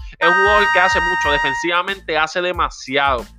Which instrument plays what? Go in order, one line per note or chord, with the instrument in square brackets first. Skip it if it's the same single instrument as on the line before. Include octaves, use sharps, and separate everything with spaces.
[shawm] A#5 [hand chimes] D#6 G6